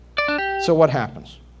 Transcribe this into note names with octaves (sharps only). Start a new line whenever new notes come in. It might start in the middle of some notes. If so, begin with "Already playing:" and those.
D5
D4
G4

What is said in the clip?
So what happens?